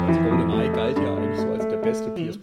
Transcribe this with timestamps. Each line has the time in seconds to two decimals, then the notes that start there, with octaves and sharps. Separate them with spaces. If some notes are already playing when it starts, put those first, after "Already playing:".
Already playing: F2
0.08 E3
0.31 F2
0.53 A3
0.73 A3
0.96 G2
1.18 A3
1.38 A3
1.60 A3
1.83 A3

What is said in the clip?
Also GoldenEye galt ja eigentlich so als der beste Pierce mhm.